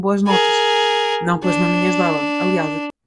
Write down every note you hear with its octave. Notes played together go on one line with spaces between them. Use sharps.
G#4 A#4
D4